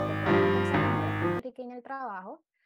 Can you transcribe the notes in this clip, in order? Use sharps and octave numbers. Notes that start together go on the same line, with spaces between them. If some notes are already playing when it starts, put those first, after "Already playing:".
Already playing: G#1 D5
G2 F3
G#1
F3